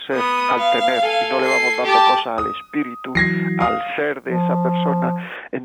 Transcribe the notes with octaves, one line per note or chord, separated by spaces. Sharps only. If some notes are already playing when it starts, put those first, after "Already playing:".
B3 D#6
F5
A4 G#5
C7
G4 A5 D6
D#6
E3 F#3 G#6 A#6 C7
F5 D#6
F3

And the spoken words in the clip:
ser, al tener, y no le vamos dando cosas al espíritu, al ser de esa persona, en